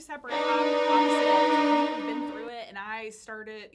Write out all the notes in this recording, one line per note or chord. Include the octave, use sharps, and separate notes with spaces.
D4 D#4 B4